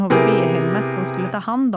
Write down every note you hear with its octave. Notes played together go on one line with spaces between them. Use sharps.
C3 B3 E4 G4 G#4 A#4